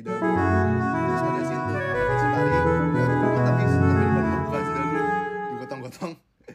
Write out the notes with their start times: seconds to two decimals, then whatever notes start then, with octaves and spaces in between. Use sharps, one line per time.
0.07 F#3 A4
0.22 E4 G#4
0.35 F#2 F#4
0.51 A3
0.64 B2
0.79 C#4 F#4
0.93 E3 E4
1.07 B3 F#4
1.21 C#3 E4
1.36 B3 E4
1.50 F#3 F#4
1.65 G#2
1.74 D5
1.79 G#2 C#5
1.93 G#1 B4
2.08 B2 G#4
2.22 D4
2.36 D3 B4
2.51 E2 B4
2.65 E3 A4
2.79 D4
2.94 B2 B4
3.08 D4 G#4
3.23 G#3 E4
3.37 B2 F#4
3.52 E3
3.65 F#2
3.80 C#3 A4
3.94 A3 G#4
4.08 D3 F#4
4.22 E2 E4
4.37 F#3
4.51 D4 A4
4.66 E3
4.79 D4
4.93 F#3 G#4